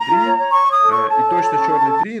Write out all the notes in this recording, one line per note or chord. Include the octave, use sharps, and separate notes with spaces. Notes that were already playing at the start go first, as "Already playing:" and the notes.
Already playing: A#5
F4
C#5
C#5
C#5 C#6
C#5 D#6
A4
C#5 C#6
A4 A5
C#5
A4
C#4
C#4
A4